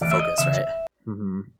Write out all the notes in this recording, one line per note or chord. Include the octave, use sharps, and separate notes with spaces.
D2 C3 E3 D5
E5
D#5
E2 C#3 E5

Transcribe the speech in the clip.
the focus, right? hmm